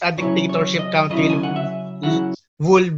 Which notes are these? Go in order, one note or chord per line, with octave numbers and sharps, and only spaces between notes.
C#3 F#3 C#4 E4 C#5
C#5
D#5
C#3 F#3 C#4 E4 D#5
G#5
F#5
E5
C#3 F#3 C#4 E4 F#5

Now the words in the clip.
a dictatorship country ruled